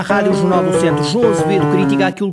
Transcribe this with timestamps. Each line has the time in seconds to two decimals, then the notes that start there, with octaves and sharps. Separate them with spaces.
0.10 G#3
0.31 G3
0.53 F#3
0.74 E3
0.90 D3
1.23 E3
1.38 D#3
1.60 D3
1.82 C#3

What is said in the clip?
Rádio Jornal do Centro, João Azevedo critica aquilo